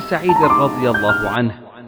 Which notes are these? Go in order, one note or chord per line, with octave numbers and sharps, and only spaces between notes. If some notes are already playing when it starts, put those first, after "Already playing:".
Already playing: E6
A5
A#5
C6
D6
G6
F6